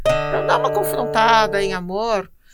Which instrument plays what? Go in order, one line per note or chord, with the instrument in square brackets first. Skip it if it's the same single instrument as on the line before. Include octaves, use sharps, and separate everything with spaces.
[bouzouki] D3 D#5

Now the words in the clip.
Então dá uma confrontada em amor